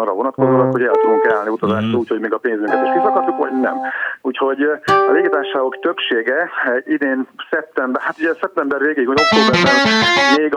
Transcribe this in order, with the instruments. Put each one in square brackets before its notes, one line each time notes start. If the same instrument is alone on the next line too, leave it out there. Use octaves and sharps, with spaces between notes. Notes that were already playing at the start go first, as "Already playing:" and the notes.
[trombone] C3
A4
[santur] C4 E5 G#5
[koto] G4 D5
[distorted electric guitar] E5
A3
F3
C#4
A3
F4
C#4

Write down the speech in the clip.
arra vonatkozólag, hogy el tudunk állni utazást mm. úgy, hogy még a pénzünket is visszakapjuk, vagy nem. Úgyhogy a légitársaságok többsége idén szeptember, hát ugye szeptember végéig, vagy októberben még